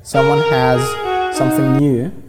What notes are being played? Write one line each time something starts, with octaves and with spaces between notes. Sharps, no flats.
A#4
G#4
F#4
D#4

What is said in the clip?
someone has something new,